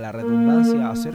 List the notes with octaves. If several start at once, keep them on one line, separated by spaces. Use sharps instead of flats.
A#3